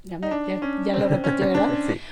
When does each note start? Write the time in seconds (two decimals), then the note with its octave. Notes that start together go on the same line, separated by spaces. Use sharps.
0.23 D#4
0.31 D4
0.62 C#4
0.94 C4
1.24 C#4
1.54 D4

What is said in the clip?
ya, ya, lo repetí, ¿verdad? sí.